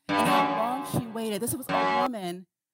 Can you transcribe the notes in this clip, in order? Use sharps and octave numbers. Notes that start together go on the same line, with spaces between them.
G2
F#2
F#2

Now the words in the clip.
and how long she waited, this was a woman